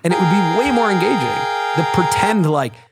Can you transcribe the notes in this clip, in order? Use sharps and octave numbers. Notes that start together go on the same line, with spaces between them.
G#4 A#4 F5 G5 A#5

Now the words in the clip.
and it would be way more engaging. The pretend like